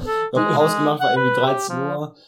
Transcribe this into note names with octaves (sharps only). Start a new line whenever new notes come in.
A4
G#3
G#3
F#5
B4
G4
F3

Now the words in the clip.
Ich glaube, ausgemacht war irgendwie 13 Uhr.